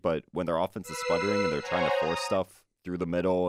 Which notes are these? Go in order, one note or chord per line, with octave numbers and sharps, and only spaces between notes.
B4 E6 C7
C5 C#5 F#5 G#5 A#5
A#5 D#6